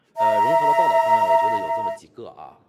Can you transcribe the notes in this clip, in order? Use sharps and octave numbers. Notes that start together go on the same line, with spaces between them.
E5 A#5